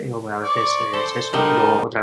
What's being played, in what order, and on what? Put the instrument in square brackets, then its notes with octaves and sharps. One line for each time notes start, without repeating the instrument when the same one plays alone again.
[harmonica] D5 C#6 D6
[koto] A4 [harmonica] C5
[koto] D3 G3 [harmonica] D#4 A#4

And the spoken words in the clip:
digo, pues a veces es eso. Luego otra